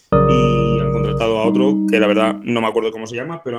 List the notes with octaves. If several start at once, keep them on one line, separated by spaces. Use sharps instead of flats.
A#1 C#3 F#3 A#4 D5 D#6
G3 D#4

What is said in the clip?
Y han contratado a otro, que la verdad no me acuerdo cómo se llama, pero